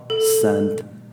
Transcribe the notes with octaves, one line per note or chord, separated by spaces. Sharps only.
A4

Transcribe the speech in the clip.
sent